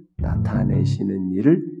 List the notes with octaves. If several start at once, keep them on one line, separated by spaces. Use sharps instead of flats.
D1 G#1 E2
F2 A2
A#1 C#3 A#3
G#2 C#3